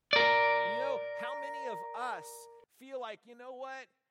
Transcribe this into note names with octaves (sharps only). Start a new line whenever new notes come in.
A#4 D5